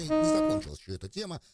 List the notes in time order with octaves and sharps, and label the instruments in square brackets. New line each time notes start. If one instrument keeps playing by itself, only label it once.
[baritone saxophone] D#4